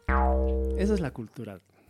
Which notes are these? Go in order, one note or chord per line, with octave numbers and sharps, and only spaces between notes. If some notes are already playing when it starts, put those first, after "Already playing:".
C2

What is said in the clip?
Claro. Esa es la cultura,